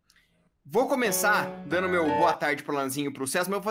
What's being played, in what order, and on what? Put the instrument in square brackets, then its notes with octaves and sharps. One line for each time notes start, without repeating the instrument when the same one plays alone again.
[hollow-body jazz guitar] F#3 A4
[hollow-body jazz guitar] F#2 [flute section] F#6
[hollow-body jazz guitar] A#4 G#5 [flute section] D5 A5 G#6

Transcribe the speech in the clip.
Vou começar dando meu boa tarde para o Lanzinho para o César, mas eu vou